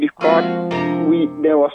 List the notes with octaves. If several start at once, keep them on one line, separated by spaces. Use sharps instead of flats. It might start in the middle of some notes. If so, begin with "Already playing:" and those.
F3 G#3 A#3 C4 F4 F#4 E6
F#2 C3 D4 A#4